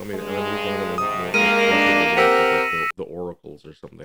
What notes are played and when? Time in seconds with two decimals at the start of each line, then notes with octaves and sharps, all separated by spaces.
0.12 G2 G#3
0.98 G#2 C3 D#6
1.34 G2 D#3 G#3 A#3 A#4 D#7
1.72 D4 A#6 E7
2.17 C4 G4 A#4 F#5 E6 B6 C#7